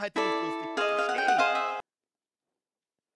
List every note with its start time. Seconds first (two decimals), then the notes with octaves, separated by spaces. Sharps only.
0.16 E4 A4 D5
0.77 G#4 C5 D#5 F5
0.98 F5
1.09 F#5
1.18 G5
1.28 F#5
1.38 G#4 C5 D#5 F5
1.55 E5